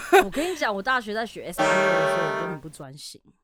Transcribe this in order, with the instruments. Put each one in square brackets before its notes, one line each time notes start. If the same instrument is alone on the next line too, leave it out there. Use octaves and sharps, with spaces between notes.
[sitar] D#3 G3 G4 [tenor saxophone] A3 [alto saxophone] C#5